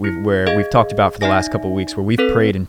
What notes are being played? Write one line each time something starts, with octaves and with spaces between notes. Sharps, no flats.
E4
G#4 D#5 F5 G#6
D#4 D5 E5 G#5 A#6
C4 A4 B4 B6